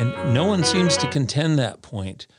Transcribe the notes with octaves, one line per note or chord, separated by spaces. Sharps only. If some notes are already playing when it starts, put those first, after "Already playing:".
Already playing: C#4
F#2
F#2
E3 B3
A#3
F#2 C#4
B3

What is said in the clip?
And no one seems to contend that point.